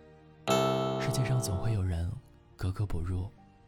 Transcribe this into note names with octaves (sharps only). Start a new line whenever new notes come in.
C2 A4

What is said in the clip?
世界上总会有人格格不入，